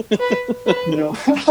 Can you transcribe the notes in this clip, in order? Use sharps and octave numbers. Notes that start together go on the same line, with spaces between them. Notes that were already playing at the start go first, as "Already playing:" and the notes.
B4
B4